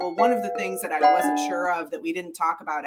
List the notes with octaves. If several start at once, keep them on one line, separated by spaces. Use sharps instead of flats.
G5
B4 F5 G5
A#4
A4 C5 D5 F#5 G5 B5
D4 D#5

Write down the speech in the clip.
Well, one of the things that I wasn't sure of that we didn't talk about